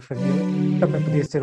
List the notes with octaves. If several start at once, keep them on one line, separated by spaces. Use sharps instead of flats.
F#3 D4 B4 D5
D3 F#3
D#3 C5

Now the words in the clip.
família. Também podia ser